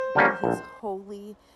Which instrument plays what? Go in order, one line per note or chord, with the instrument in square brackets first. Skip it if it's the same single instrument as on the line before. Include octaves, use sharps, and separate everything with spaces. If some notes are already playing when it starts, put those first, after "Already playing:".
Already playing: [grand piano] C5
[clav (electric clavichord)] D3 G3 A#3 C#4
A#1